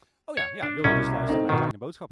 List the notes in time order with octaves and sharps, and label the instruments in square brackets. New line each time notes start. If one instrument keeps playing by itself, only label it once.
[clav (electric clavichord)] C#5
D4
[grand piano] C2 B2 [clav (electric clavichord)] C#4
[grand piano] A3 C4 D#4
[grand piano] B2 B3 [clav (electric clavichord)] D#3